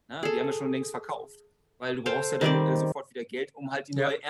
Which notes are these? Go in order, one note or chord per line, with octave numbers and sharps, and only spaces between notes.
G#4 A4
A4 C5 F5 G5
D#3 G3 C4 D5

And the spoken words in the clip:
Ne? Wir haben ja schon längst verkauft, weil du brauchst ja dann äh, sofort wieder Geld, um halt die neue ja.